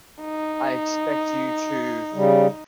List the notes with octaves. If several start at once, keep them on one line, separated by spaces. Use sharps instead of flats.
D#4
C#3 G3